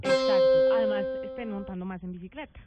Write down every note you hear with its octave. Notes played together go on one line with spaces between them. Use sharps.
C4 C5